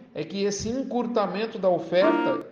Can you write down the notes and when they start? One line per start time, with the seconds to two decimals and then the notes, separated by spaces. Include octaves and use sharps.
2.02 A#3 D4 E4 F4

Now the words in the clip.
é que esse encurtamento da oferta